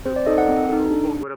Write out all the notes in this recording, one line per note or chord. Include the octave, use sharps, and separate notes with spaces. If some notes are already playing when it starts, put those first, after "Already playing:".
C4 C5
D5
D#4 A4 D#5
F#5
C4
D#4 A4
D4